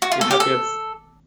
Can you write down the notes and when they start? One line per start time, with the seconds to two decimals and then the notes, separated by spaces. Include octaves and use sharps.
0.02 F#4
0.12 F4
0.21 A4
0.31 G4
0.40 A4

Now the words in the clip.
Ich habe jetzt